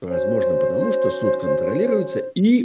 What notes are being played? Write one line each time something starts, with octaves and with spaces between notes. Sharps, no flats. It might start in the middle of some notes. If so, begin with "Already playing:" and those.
C#4 F#4 C5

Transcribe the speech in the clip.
Возможно, потому что суд контролируется. И